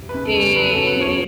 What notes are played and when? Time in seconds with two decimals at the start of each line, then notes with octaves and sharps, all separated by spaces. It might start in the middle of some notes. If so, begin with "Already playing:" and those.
0.09 B4
0.14 C#3
0.25 A4
0.35 C#4
0.56 F#3 B4
0.71 C#3 A4
0.87 B4
0.97 C#3 C#5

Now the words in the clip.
eh,